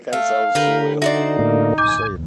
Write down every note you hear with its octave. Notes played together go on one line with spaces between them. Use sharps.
A3 F5
D3 G4 A#4 B4
D#4 F#4 C5 D5 E5
A2 D3 A#3
G#5 D6 G6